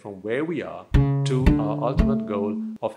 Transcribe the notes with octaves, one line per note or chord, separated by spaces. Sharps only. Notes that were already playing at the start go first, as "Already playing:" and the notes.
C#3
D3
A3